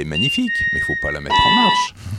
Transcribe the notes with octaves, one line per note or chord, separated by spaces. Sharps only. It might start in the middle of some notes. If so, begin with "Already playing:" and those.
F7
A#6
A5 B5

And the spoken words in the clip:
est magnifique, mais il faut pas la mettre en marche,